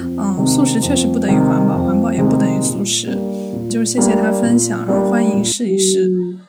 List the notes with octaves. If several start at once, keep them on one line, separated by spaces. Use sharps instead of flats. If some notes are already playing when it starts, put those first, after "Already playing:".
Already playing: F2
C3 D#3 G#3
F2
C3 D#3 G#3
F2
C3 D#3 G#3
A#2
G3 A#3 D4
A#2
G3 A#3 D4
A#2
G3 A#3 D4
A#2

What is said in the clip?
：“嗯，素食确实不等于环保，环保也不等于素食。”就是谢谢他分享，然后欢迎试一试。